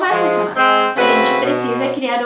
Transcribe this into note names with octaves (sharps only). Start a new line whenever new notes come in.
F3 G#3
G#3 C4
C#3 A3 C4 F#4 B4
B2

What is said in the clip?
vai funcionar. A gente precisa criar